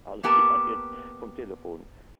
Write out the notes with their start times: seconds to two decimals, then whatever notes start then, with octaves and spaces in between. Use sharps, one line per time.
0.23 A#3 B3 G4 A#4 A5